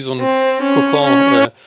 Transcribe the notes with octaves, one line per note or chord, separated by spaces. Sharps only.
C4
C#4
C#4